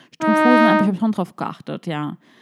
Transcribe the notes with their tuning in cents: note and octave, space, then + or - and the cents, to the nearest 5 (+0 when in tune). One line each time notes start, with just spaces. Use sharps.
D#4 -5